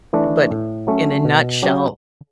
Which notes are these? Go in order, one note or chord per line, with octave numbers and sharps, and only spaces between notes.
E3 A3 D4
A2
F#3 A3 C#4
B2
F#3 C#4 G4 C#5